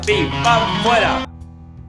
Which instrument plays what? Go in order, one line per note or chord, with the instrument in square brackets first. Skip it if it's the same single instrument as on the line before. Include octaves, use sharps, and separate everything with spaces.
[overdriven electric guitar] C#3
C#3
D#3
E3
F#3
G#3
A3
C4
C4